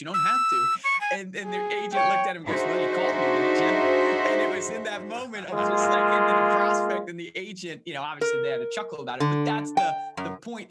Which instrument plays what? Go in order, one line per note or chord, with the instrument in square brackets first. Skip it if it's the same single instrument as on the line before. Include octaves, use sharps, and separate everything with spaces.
[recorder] E6
C#6
G#5
[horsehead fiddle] G#4
C#5 G5
[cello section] D4 D#4 F#4 G#4 C5 E5
[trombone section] G#3 A#3 F4
[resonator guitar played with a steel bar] A#4
D3
G5
F#2